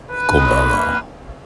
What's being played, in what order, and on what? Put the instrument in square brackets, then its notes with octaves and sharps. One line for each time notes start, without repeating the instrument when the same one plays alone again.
[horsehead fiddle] B4
[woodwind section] G#3
F#3
G#3
A#3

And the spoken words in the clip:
こんばんは。